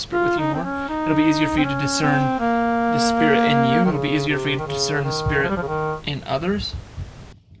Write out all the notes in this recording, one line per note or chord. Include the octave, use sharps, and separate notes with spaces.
F4
D#4
C4
C#4
D#4
C4
C#4
C4
A#3
D#3
C#3
C3
D#3
C#3
D#3
F3
G3
F3
C#3
D#3